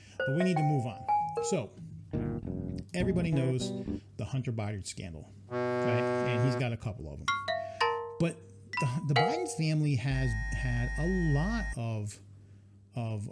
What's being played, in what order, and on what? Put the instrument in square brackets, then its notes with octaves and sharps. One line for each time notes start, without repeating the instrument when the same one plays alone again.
[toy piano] C5
E5
G5
G#5
A#4
[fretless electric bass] G1 D2 A#2 D#3
E1 F#2
B1 F2 A#2 G#3
C#3 E3
B2 G3
G1 D2 G2
[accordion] B2
[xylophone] C#6 F6 C7
E5 F5
A#4 A5 A#5 C6 A6 A#6
B5 B6
A#4 B4 F5 F#5 G#5
[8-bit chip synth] G#1 A#6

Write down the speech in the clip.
But we need to move on. So everybody knows the Hunter Biden scandal, right? And he's got a couple of them. But the, the Biden family has had a lot of of